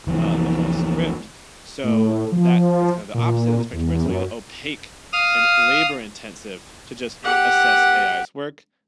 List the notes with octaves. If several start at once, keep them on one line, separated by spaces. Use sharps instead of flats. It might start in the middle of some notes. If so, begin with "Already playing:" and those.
C2 F2 E3 F3
A2
F3
A#2
E2
F#2
F5 D#6 F6
G4 F#5